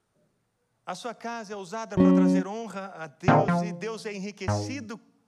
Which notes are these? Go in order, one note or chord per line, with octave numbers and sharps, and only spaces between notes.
F#3 C#4
A#2 D3 D#3 A#3 C4
F3
G#2